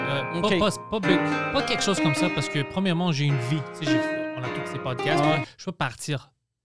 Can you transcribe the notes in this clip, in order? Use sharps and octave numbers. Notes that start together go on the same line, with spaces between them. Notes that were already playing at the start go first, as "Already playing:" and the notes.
Already playing: A#2 F3 G#3 C4
G2 D#3 G#3 D4
C4
A#3
C4
D#4
A#2 G3 D#4
A#2 F3 G#3
D#4
G2 F3 G#3
G4
F4
D#4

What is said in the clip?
Euh, pas- pas, pas, quelque chose comme ça, parce que premièrement, j'ai une vie. Tu sais, on a tous ces podcasts. Je peux partir